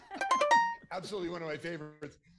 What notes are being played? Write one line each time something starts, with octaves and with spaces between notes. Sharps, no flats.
G5
C6
D5
A#5